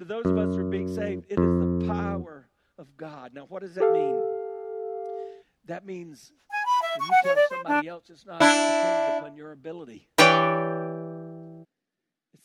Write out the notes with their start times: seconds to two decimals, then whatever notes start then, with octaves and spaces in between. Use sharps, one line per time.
0.25 F#2
1.37 F2
3.80 G4 A4 F5
6.50 G#5
6.64 B5
6.81 E5
6.99 C#6
7.10 F#5
7.22 C#5
7.34 D5
7.49 C5
7.66 D4
8.40 D4 E4
10.18 E3 G4 B4 C#5 D5 G5